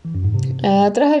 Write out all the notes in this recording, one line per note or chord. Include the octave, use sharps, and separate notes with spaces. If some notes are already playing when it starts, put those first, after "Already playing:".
E3
F#2
G#2
C3